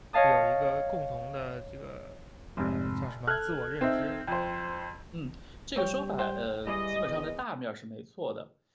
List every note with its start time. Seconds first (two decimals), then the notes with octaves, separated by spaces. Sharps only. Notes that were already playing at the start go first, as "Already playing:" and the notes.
0.13 C#5 D#5 F5 A5 D#6
2.57 F1 F2 G#2 C3
3.27 A4 F6 F#6 G#6
3.81 C4 D#4 E5
4.27 F2 C5 G5
5.76 G3 C4 C#5 G5
6.19 C5 G5
6.67 E3 G3 G#4 D#5
7.06 E2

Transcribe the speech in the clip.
有一个共同的这个呃叫什么自我认知。嗯，这个说法呃基本上在大面是没错的，